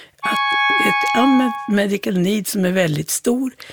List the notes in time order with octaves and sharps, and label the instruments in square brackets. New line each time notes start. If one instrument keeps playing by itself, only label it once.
[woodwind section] G#5 C#6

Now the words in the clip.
att ett unmet medical need som är väldigt stor